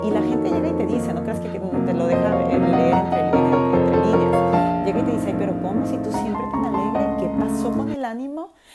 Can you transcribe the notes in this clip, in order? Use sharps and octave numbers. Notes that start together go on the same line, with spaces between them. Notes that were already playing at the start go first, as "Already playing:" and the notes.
Already playing: F2 A#4 C#5
D#3 A#3 D#4 F#4
A4
F2 A4 C5
D#3 A#3 D#4
F2
C3 F#3 A#3
F2 C5 D#5
C#5 F5
C3 F#3 A#3
F5
D#5 F#5
F2 F#5 A#5
D#5 F#5
C3 F3 A#4 C#5
A#4 C#5
F2 A4 C5
A4 C5
C3 F3 A#4 C#5
C#5 F5
A#1 F5 A5
A2 A3 C4 D#4
A#1
A2 A3 C4 D#4
C#2 F#5 A#5
A5 C6
C#3 A3 A#5 C#6
A5 C6
C#2 D#5 F#5
C#3 A3
A2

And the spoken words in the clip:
Y la gente llega y te dice, no creas que te lo deja eh, leer entre, entre líneas. Llega y te dice, Ay, pero ¿cómo si tú siempre tan alegre? ¿Qué pasó con el ánimo?